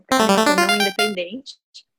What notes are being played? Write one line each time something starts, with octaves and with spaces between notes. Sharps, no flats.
C4
A3
G3
A3
D4
F4
F5
G5
F5